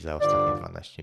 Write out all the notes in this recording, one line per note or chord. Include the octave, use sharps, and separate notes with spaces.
G2 D3 F3 D5